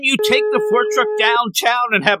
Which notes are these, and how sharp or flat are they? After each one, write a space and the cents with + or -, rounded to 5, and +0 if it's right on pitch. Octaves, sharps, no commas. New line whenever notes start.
G#4 +40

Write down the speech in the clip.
you take the fork truck downtown and have